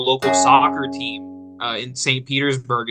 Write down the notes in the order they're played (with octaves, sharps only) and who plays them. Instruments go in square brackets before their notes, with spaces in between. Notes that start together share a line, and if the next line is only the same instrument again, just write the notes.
[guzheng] F#2 F#4 G#4